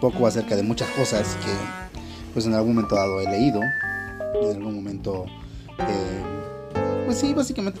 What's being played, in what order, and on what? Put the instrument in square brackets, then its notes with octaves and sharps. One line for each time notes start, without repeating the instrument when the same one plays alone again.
[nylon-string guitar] F#3
A#3
[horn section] B3 C#5
[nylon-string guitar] G2 D#3 F3 [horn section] F#3
[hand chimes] D6
C#7
F5
A6
G#6
D#5
G#4
[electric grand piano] F3 F#3 G5
G#4
[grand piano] G2 B3 C5 [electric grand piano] A4 G#5